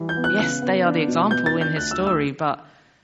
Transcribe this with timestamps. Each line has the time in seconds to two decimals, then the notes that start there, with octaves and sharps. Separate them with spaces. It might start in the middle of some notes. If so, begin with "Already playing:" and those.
Already playing: E3 G3
0.09 G6
0.17 B3
0.24 F#6
0.39 C#3 F#6
0.62 B3
0.85 D4
1.08 B2
1.30 B3 G6
1.46 A6
1.53 D4
1.61 G6
1.76 D2 F#6
1.91 E6
1.99 D2
2.07 E6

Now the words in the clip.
Yes, they are the example in his story, but